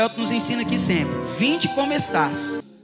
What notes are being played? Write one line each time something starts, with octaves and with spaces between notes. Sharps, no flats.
C#4 D4 F4
F2 B2 D3 D#3 F#3
B3 E4 F#4 B4 C5
E2 G5
G#2 G3 A#3 D4 G6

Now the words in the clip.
Elton nos ensina aqui sempre. Vinde como estás,